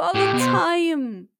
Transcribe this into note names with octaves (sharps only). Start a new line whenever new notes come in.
A2 G4
B2
C5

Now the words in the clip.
all the time.